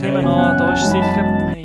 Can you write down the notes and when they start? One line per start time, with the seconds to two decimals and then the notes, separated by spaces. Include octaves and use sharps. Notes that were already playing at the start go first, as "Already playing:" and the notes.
Already playing: C#3 C#4 E5
0.08 C#5
0.23 F#2 E3 B3 G#5
0.38 F#5
0.52 G#5
0.67 A5
0.81 F#2 E3 G#3 D#4 A5
0.91 B5
1.02 A5
1.39 E3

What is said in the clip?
nehme an, da ist sicher, in